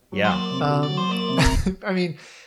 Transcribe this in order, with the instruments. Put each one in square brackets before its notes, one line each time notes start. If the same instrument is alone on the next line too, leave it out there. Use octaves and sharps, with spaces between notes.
[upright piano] F#3
[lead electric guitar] C5
[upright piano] A#3 [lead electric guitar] D5
[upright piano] C3
F#4
[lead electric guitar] D5
[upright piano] F#3
[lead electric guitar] C5
[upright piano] A#3 [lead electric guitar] D5
[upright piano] C3
[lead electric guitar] A#4